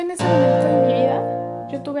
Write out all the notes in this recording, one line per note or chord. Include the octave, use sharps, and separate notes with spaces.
A#2 F3 D4